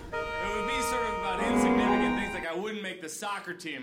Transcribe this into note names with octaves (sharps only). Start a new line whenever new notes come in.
A#4 D#5
F#2 G#3 A#3 B3
G5 A#5